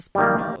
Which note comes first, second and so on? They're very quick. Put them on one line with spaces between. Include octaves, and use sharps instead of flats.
G3 D#3 A#3